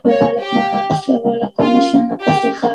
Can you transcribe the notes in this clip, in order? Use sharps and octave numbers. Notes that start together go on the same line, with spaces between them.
C#5
G4
F4
G4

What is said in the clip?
באלף מעלות שבע לכל מה שנתתי לך